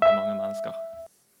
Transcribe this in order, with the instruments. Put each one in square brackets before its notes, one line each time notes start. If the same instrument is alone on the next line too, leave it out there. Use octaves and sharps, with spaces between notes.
[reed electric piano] E5